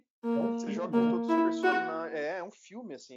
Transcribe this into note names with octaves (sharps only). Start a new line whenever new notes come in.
A#3
A#3
E4
F#4